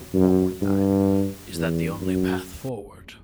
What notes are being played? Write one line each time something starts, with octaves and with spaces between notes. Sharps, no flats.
F#2
G2
E2
F#2